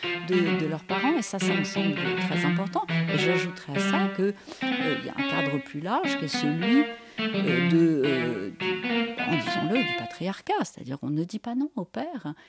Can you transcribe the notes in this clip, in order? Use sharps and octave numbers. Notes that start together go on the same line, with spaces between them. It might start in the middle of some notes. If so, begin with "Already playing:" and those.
F3
G3
F#3
G3
F#3
G3
G3
F3
F#3
F#3
F3
E3
G3
F#3
G3
C4
B3
C4
C#4
C#4
B3
A#3
A3
G3
F3
E3
F#3
B3
A#3
B3
E4
F4
F4